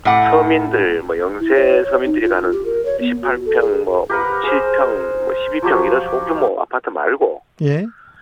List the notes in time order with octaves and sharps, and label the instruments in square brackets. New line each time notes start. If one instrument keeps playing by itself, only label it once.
[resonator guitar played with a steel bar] A2 F#5
[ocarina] E4
C#5
C#5
D#4
F4
G4
A#4
C#5
B3
F#4
A4
G#4
[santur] G4 A#4 B4 F#5
G#4 C5
F3 F#3 G4 C#5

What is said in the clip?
서민들 뭐 영세 서민들이 가는 18평 뭐 7평 뭐 12평 이런 소규모 아파트 말고 예.